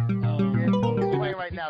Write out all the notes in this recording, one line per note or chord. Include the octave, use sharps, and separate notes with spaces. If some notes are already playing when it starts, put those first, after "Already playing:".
Already playing: A#2
G3
A#2
G3
A#2
G3
B4
A#2 A#4
G3 G4
C#3 F#4